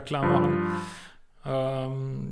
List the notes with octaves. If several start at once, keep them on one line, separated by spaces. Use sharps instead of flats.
G2 F3